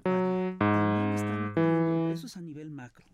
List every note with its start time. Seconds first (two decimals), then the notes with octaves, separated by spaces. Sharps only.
0.05 F#3
0.61 G#2
1.57 E3